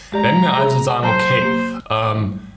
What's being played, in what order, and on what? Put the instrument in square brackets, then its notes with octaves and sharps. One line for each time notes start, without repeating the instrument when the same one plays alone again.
[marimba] G#3 G4 D5 [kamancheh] A#5
[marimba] G#4 E5 B5
[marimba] F#3 A5 A#5 [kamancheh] C5
[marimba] A#3 G4